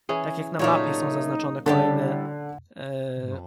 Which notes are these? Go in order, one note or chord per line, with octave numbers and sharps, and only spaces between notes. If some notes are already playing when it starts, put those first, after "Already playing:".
E3 C#4 G#4
A#2 C#3 F#3 A3 D#4 A#4 C#5
A2 D3 G3 G4 A5